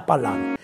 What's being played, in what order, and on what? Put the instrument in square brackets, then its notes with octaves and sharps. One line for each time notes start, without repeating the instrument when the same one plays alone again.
[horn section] G#2 F#3 A#3 C#4